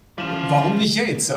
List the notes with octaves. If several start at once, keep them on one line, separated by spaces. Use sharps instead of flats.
E3 F3 G3 C#4 F4 E7